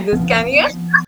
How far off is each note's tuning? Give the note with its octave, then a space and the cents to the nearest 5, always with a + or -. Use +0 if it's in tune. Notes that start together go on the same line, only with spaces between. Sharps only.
F3 -20 B3 +0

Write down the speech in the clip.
see this, can you?